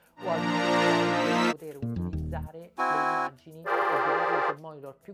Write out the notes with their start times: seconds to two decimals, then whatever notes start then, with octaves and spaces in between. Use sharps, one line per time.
0.16 A#2 F3 D4 A#5
0.99 F3 A#3 D#4 E6 B6
1.82 A#2
1.96 F2
2.13 D#1 D#2
2.78 C4 E4 F#4 G#5
3.65 F4 G4 G#4 A#4 C5 D5